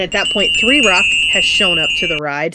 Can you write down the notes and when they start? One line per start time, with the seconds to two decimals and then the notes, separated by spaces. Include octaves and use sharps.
0.12 F7
0.25 F#7
0.40 F7
0.55 E7
0.68 F7
0.83 D#7
0.97 E7
1.12 F7
1.22 F#7
1.33 F7
1.43 F#7
1.55 F7
1.83 E7
1.90 D#7
1.98 D7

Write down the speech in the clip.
at that point three rock has shown up to the ride